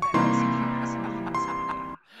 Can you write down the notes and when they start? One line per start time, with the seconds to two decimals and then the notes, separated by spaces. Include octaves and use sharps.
0.02 C#6
0.14 C3 E3 G3 A#3 D#4 C6
1.35 C6